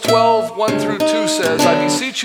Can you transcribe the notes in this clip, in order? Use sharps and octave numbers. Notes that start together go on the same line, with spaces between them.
A#2 E5
D2 G2 C#3 G#3
D#4
G2 A#2
D3 F#3 B3 D4